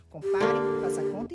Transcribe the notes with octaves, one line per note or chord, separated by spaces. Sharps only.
G4
D3 A#3